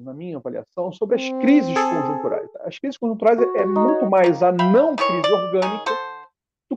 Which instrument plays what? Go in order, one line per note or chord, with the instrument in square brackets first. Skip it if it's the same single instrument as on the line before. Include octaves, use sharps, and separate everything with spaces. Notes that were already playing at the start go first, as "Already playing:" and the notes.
[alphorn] C4
[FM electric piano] G#4 A4
[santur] F#4
F#4
D#4
C#5
[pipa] D#3 A#3
E5 F5 G5 B5
D#3 E3 G#4 C#5
D5
D#3 C#4 D#4 G#4
D3 A4 C5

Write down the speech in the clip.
na minha avaliação, sobre as crises conjunturais. As crises conjunturais é muito mais a não crise orgânica do